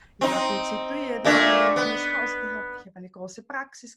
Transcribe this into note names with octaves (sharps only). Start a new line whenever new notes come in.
C4 D#4
A#2 A3 D4
B3